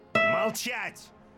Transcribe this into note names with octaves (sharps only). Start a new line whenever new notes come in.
E5